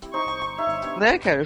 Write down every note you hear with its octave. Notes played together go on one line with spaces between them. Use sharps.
D#4 C5 C#6
D#4 C#5 E5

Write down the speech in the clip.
Né, cara?